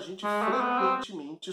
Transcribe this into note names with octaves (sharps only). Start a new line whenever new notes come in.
G#3
A3
C4
B3
C4